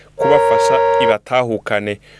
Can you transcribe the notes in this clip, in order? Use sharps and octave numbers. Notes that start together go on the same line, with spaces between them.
A#4 C#5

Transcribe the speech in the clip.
kubafasha ibatahukane.